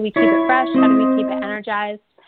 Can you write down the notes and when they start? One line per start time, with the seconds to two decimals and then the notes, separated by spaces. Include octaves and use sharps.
0.16 E4 C#5
0.74 C4 C5 D#5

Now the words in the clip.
we keep it fresh how do we keep it energized